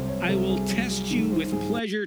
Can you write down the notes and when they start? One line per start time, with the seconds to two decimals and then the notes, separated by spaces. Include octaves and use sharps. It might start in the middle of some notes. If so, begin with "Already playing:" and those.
Already playing: C2 C3 F#3 A4 C5
0.08 C#5
0.28 C2 A4
0.49 G#4
0.69 F#3
0.90 G#4
1.10 D#3
1.31 C5
1.52 G#2 G#4